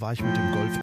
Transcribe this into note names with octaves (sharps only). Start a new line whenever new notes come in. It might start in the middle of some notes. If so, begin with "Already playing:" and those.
A2 F3 G5